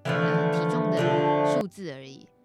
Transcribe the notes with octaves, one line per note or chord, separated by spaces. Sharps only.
D3 E3 F3 A3 E4
D3 F3 A3